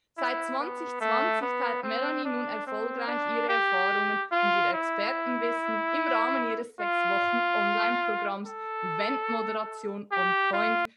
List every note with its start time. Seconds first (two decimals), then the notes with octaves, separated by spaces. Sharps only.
0.18 E4
0.59 B3
1.01 A3
1.42 B3
1.83 C4
2.25 D4
2.66 C4
3.07 D4
3.49 G4
4.32 F4
4.73 E4
6.80 F4
8.46 A4
10.12 G4
10.53 F4